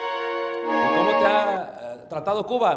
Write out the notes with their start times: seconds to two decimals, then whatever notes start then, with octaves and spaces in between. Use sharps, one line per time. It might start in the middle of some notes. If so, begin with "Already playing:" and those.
Already playing: F4 A#4 C#5 F#5
0.63 A#3 D#4 G#4 C#5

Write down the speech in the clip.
¿y cómo te ha eh, tratado Cuba?